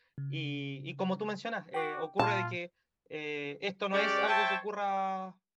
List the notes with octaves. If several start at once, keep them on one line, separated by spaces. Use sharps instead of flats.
C#3
F#4 G5 D6
A#2 F4 A5
G#3 C#4 G4 D5
C5 C#5 E5 G5 A5